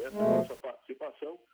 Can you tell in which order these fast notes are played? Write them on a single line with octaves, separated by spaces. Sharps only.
G#3 A3 B2 F3